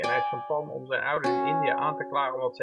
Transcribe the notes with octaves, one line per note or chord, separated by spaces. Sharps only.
D5 G5 G#5
C#4 F#4